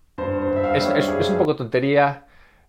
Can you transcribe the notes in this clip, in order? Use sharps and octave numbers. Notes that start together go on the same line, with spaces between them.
G2 C5
C5
G2
E5
F5
G3
C#5
G2 G#4